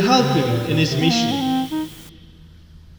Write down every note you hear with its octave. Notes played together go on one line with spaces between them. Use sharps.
C#3
A#2
A#2
C3
C4
A#3
C#4
C4
D#4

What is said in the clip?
help him in his mission.